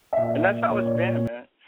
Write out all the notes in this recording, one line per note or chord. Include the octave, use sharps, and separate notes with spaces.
E5
A#2 D5
A#2
A#2 C#5
D5
A#2 C#5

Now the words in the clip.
And that's how it's been, man.